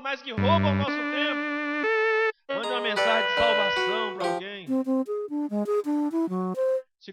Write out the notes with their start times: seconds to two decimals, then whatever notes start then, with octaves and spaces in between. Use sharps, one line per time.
0.37 G2
0.88 D4
1.84 A4
2.49 C#4
2.64 G#3 A#5
2.96 G4 A4 B4 D5
3.37 D3
3.77 F#4
4.21 F3 G4
4.68 C4
4.86 C4
5.07 G#4
5.30 D4
5.50 G#3
5.66 G#4
5.85 D4
6.12 E4
6.29 F#3
6.56 C5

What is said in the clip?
mas que roubam o nosso tempo. Mande uma mensagem de salvação para alguém. Se